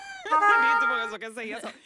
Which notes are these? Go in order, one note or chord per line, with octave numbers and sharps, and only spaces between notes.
D#4
G#4
A#4